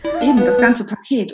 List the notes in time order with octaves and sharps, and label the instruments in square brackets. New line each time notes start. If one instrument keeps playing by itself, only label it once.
[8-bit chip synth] E4 [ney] D5
[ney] F5
[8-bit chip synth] D4
[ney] A5
[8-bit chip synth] B3 [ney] B4
[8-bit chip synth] B3